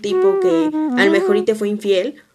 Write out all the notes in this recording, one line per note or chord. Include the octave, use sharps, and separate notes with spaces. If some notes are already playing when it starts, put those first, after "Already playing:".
F#4
G4
F#4
E4
D#4
D#4
B3
E4
F4
G4
F#4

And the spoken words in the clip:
tipo que al mejor y te fue infiel,